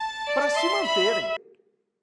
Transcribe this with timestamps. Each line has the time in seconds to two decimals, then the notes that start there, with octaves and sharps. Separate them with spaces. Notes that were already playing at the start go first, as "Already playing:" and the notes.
Already playing: A5
0.27 D5
0.56 E5 C6
0.84 B5